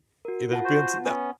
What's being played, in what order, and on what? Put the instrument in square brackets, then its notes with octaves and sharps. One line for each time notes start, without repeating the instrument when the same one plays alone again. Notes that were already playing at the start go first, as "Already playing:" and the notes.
[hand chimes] F#4 A#4
F4 F#5 A5
[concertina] F#4 C5
B3 C#4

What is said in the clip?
e de repente, não,